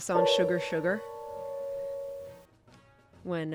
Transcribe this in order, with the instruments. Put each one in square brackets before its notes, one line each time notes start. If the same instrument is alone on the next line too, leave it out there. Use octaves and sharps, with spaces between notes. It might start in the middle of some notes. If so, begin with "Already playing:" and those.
[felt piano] A#4 B4 C#5 D5 A5